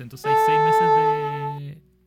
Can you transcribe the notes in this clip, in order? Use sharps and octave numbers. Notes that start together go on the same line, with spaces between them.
A4